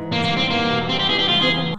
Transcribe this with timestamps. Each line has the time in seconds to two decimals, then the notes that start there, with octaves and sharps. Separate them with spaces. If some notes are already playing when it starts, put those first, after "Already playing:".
Already playing: G#2 E3
0.11 G#2 A#3
0.24 A#3
0.31 G3
0.37 C4
0.50 E2 A#3
0.70 E1
0.89 G3 C4
0.99 G4
1.09 E3 G#4
1.19 G4
1.28 C#3 F4
1.42 G#4
1.48 E2